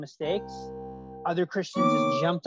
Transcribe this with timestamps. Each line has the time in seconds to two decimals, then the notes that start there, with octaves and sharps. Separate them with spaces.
0.23 C2 A#4 G5
1.76 D#3 A#3 B3 C#5 D6